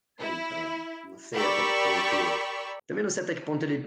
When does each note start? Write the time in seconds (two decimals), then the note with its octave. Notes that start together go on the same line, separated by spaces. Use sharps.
0.20 E4
1.36 G4 A#4 D5 B5 C#6 E6